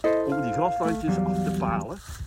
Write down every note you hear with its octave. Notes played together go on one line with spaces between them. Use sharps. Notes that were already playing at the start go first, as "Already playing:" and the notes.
E4 A4 C5 D#5
F5
A3
E2 F#3 G3